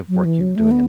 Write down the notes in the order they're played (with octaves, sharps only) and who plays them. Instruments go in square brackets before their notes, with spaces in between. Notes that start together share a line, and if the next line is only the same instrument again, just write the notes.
[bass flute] F#3
E3
F#3
A3
B3